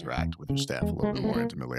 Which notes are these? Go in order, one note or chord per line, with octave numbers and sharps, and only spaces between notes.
E2
C#3
E2 G#3
G#3
C3
A3
A#3